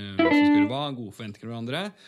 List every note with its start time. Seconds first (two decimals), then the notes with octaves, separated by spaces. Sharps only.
0.19 E4
0.25 B4
0.31 D4